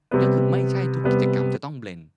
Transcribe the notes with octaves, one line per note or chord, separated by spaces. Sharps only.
C3 G3 B3
C3 G3 B3